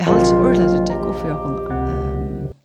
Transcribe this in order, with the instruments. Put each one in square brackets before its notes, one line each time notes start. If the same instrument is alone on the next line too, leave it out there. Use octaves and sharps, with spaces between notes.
[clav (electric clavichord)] A#1 D#2 [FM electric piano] C3 F#3 A#3 [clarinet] F4
[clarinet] G4 [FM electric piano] A#5
[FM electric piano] C#2 C3 F#5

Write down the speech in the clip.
jag har inte ordentligt å checka opp for jag kan ehm